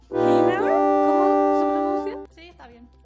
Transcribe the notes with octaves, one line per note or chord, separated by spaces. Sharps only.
A#2 D#4 F4 G4 B4
D4 G4